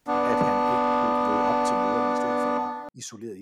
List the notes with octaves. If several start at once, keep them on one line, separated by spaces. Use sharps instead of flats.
B3 D4